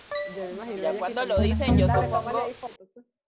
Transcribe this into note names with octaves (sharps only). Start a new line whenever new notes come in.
D5 B6
E2 A3
E2 G2 C#3 F#3 B3
F#4 A#4 D5